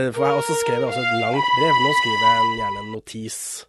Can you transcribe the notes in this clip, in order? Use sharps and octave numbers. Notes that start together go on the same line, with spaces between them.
A#4
F5
B5